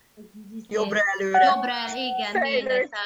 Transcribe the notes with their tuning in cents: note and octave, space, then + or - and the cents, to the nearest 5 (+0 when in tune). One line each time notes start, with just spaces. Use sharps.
F#5 +25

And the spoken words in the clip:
izé, jobbra előre. Jobbra igen, fejlődj,